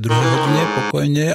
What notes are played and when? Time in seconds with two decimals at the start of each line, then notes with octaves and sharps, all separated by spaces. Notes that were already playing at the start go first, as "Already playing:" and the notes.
0.10 D#3
0.22 E3
0.35 D#3
0.46 A2
0.58 G#2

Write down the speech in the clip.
druhej hodine pokojne